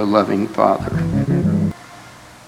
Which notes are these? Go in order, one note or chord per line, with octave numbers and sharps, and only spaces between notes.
F1
G1 E3
C2 G#2 C#3
C#3 F3
G2 E3 G#3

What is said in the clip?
a loving father.